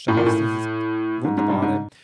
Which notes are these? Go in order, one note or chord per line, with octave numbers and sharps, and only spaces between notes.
A2
A#2
A2
G#2
G#2
G2
G#2